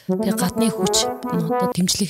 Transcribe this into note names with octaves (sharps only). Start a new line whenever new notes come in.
F#3
A3
A3
B3
A3
F#3
G#3
A3
B3
B3
A3
B3